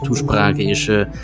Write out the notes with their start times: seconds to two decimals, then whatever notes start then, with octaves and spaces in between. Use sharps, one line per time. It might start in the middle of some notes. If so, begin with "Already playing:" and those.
0.02 C#3
0.16 D3
0.29 D3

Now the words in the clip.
toespraken is eh,